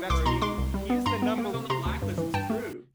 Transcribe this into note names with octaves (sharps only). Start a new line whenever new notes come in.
C2 C6 D6
B2 A#5 C6
G#3 C6 D6
C2
G3
B3
G2 A#5 C6
B3
A#3
C3
C3 A#5 C6
D2
G2
E3
G2 G5 A5
A3